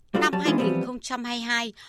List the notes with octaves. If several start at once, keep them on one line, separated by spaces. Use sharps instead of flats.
G3 F4 F#4 A4
F#3 G3 A5
E3 G#3 B3 D4 D#4 F4
E3 F3 G3 B3 C4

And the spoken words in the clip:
Năm 2022,